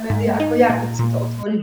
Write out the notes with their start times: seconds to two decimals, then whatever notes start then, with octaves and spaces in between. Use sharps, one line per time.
0.10 G#2
0.40 D#4
0.70 A#2
0.99 A#2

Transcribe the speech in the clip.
médiá ako ja, keď si to otvorím